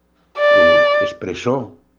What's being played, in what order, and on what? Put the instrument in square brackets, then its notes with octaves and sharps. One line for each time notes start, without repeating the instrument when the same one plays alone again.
[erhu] D5